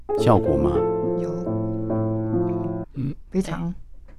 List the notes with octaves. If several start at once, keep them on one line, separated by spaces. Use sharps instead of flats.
G#4
A2 A4
C5
F3
A4
F3
A2
A2
F3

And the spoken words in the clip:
效果吗？有，嗯嗯，非常，